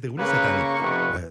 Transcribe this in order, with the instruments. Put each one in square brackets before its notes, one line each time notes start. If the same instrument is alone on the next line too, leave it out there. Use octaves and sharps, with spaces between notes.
[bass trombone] C#3 [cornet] A#3 [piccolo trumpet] B4 [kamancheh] C#6
[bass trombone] F1 [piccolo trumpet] B4